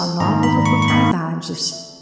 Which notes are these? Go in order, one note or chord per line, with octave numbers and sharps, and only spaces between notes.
G#2 D#3 A#3 A#5
B5
C#6
C#6
D#3 A#3 B5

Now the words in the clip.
a novas oportunidades,